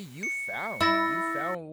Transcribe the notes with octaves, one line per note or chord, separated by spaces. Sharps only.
C#7
E4 E6 A6 A#6